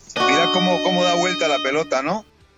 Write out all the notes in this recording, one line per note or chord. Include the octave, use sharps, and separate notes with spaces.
D4 F#4 D#5